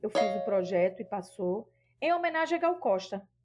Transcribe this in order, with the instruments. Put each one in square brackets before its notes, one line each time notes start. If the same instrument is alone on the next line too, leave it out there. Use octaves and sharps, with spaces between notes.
[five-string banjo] C#5 D#5 F5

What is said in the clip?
Eu fiz o projeto e passou, em homenagem a Gal Costa.